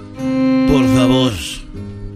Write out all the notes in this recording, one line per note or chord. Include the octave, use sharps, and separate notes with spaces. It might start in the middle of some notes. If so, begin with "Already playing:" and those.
C4